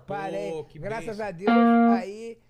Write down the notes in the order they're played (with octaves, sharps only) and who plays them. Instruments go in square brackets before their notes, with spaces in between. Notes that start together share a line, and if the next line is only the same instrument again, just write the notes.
[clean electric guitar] A#3